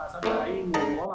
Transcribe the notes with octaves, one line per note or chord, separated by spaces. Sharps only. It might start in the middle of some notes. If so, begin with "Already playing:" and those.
F2 A2 A3 A#3
G#2 D3 D#5 A5 A#5